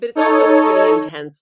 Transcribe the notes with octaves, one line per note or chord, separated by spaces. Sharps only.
D#4 A4 C#5